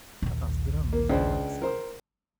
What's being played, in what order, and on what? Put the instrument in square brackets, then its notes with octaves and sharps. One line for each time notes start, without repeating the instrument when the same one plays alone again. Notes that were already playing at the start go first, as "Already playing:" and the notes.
[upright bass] A#1 D#2
[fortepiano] A#3
C#2 D4 C5
A#4 C5